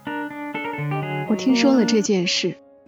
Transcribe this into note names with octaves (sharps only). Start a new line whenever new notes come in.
D4 A#4
D4
D4 A4
A#4
A4
D3
G4
F#3 G#4
F#3
A#3
D4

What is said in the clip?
我听说了这件事，